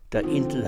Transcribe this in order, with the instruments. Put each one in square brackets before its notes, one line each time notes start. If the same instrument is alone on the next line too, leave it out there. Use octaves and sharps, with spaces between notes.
[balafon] D#4
[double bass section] D3 F3 C4 [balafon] F4